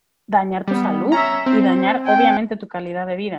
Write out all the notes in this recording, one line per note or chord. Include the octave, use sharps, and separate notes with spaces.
G3 B3
C#4 E5 A#5
C4 C5
G5 G#5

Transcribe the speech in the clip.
dañar tu salud y dañar obviamente tu calidad de vida.